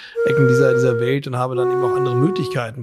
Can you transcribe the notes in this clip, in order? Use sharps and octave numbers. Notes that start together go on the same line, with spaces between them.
A#4
F#4